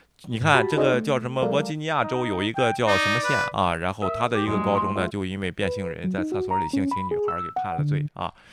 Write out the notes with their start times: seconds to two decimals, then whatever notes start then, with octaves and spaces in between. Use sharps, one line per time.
0.41 G#2
0.54 F#4 G4 A5 B5
0.76 D#4 F#4 G#4 C5 D5 D#5
0.93 A3
1.42 F#3 G#3 A4 A#4 D5 F5
2.03 D#4
2.55 G5
2.87 D#4 D5
3.24 B4
4.02 A#4 E5
4.34 G4
4.47 F#2 A2 G3 G#3
4.75 C6
4.96 G#3 F4 E5
5.63 B4
6.04 F#3
6.18 D#4
6.32 F#4
6.51 A#5
6.73 C#4
6.91 B5
7.11 G#4
7.28 E6
7.56 F#5
7.79 D3